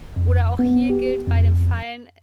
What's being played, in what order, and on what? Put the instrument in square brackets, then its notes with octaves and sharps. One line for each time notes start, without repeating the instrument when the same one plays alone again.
[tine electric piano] F2
B3
G4
F2